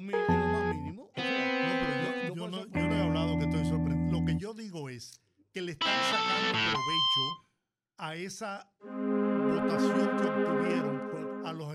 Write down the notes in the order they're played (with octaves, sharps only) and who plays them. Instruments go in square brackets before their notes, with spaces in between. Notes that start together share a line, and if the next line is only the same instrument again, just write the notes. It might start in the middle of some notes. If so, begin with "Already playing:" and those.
[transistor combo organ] G#4 [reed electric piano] A#4
[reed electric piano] F2 B3 A5
[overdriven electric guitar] B3 [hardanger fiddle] C4
[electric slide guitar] E2 D4
[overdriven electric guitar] C4 E4
B1 A4
A2
C6
[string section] G#3 C4